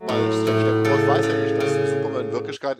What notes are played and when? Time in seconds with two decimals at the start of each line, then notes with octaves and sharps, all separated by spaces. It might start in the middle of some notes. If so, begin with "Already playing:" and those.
Already playing: F#3 A3 F#4
0.09 A2
0.47 A2
0.84 C#3 A4
1.23 C#3
1.60 C#3